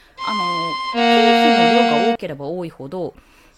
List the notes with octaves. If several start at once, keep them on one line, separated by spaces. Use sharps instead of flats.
C6
A#3 F#5